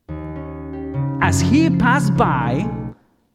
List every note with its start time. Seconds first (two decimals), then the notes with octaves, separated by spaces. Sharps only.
0.09 D#2
0.36 C#4
0.73 G4
0.94 C#3
1.22 F#2
1.38 F3
1.51 F4
1.74 C7
2.01 C#3
2.16 B1
2.43 G#3
2.61 A3